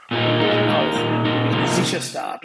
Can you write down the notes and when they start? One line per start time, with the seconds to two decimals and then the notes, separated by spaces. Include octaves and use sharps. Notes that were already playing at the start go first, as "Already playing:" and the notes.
0.11 A#2 A#3 D#4
0.40 A#2 G#3 D#4
0.67 D#3 A#3 D#4
0.96 A#2 A#3 D#4
1.25 A#2 A#3 D#4
1.53 C3 F3 A#3 D#4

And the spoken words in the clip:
und auch natürlich die sicherste Art